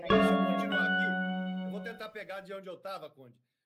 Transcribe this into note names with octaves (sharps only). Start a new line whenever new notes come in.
F#3 G3 C#4 A4 C#5 E5 F5
F#3 F#5